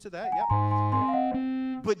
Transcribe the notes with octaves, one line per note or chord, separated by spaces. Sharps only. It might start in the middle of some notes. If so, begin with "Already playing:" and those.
F#5
G#5
A#5
G#2 G#5 C6
G#5 C6
C4 G#5 C6
F5
D#5 F#5
C4